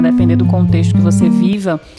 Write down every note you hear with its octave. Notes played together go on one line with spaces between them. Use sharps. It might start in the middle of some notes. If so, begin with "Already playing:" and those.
Already playing: B3
G#2
F3
G#2
G3
A#3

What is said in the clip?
depender do contexto que você viva